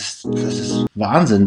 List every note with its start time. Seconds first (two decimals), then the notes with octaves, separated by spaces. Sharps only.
0.24 B2 G#3 D#4 G#4
0.69 B2 G#3 D#4 G#4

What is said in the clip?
ist das ist Wahnsinn.